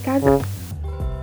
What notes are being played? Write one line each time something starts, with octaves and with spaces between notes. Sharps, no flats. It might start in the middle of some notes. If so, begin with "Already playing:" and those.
C#3